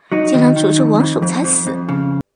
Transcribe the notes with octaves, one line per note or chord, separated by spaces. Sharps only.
F#3 D#4
D#3
D#3
F2
F2
F2
F2
F2
C#3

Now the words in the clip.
竟然诅咒王守财死！